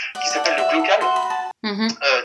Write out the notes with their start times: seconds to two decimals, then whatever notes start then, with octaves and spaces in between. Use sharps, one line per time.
0.15 D5 F#5
0.30 F#5
0.37 A4
0.44 E5
0.58 F#4 E5
0.79 A4
1.01 F#4 C6
1.16 B5
1.23 F#4
1.30 A5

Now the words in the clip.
qui s'appelle le glocal. Mm-hmm.